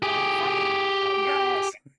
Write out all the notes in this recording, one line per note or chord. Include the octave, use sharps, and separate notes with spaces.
G4 G#4